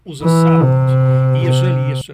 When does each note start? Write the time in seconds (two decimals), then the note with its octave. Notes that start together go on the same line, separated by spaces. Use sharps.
0.22 E3
0.63 C3
1.45 C3